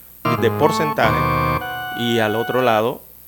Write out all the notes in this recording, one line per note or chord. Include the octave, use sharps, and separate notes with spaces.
A#2 D#3 E4 C6 D6 F6
G#2
A3 C#6
D#2 B2 C5 C#6 D6
F#5